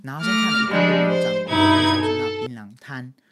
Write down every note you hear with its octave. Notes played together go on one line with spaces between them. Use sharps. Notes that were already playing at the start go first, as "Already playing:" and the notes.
A3 D6 F6 A#6
F3 G3 G#3 D4
C5
G2 B2 D#4 E4 G#6
A4